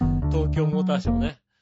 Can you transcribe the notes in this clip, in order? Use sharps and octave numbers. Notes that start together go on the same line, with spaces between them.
F#1 D#3 B3
D2 D3
D#3
F#3
F1 C3 A#3